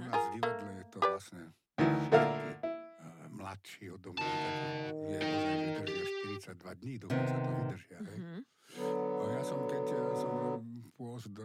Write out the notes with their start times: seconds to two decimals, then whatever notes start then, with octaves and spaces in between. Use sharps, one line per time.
0.13 F4 G#4 A#4
0.43 A3 A#3
1.02 G4 B4 D5
1.78 D2 D#3 E3
2.12 A#2 D3 A3 E4 A#4 F5
2.63 E4
4.18 D#3 F#4 A5
5.22 D#4 G5
5.88 G4
7.10 C3 D#3 B3
8.75 D3 F#3 B3